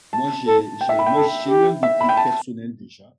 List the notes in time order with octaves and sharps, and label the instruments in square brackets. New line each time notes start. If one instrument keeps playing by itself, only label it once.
[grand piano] A5
[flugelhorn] A4
[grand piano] G5
E5
B5
G5
[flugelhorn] A4
G4
[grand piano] E5
B5
G5
A5